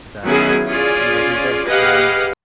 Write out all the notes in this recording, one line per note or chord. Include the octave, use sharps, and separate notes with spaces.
D#3 F#3 B3 C#4 E4 G#4
C#4 F4 G#4 D5
G4 G#4 B4 D#5 F5 F#5